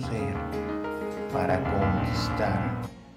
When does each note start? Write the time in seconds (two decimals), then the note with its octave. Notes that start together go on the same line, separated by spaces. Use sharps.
0.03 D#2
0.19 C#3
0.35 D#2
0.52 G#3
0.69 D#4
0.84 A#4
1.01 G#3
1.17 G#3
1.32 C#3
1.49 F1
1.65 D#2
1.82 D#2
1.98 A#1
2.15 A#1
2.30 A#1
2.46 A#1
2.64 B3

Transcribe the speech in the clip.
ser para conquistar